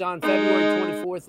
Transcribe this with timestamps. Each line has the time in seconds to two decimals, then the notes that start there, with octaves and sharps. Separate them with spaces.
0.23 G#3 D#4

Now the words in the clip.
on February 24th